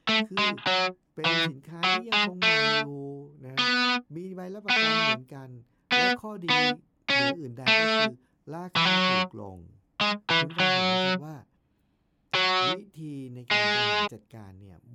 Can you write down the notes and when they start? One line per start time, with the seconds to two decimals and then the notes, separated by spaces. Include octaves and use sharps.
0.09 A3
0.38 G#3
0.67 F#3
1.26 E3
1.84 F#3
2.13 G#3
2.43 A3
3.59 B3
4.70 B3
4.77 A3
5.92 B3
6.50 B3
7.10 C#4
7.68 A3
8.76 E3
8.85 F#3
10.01 G#3
10.30 E3
10.60 F#3
12.35 F#3
13.51 G#3